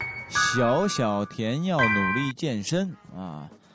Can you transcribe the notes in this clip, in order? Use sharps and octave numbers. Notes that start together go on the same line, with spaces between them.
C#7
D6 D#6 F#6 G#6
C6 G6 B6 D7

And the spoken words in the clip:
小小田要努力健身啊。